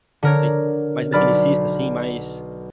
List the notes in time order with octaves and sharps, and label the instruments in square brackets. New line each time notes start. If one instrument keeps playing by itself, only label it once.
[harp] D3 A#4 C#5
B1 D5 B5 F6 A6